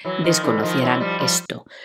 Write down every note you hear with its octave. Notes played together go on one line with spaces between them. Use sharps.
E3 F#3
D#3 F3
D3 E3
D#3 F3
E3 F#3
F3 G3
F3 G3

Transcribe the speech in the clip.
desconocieran esto,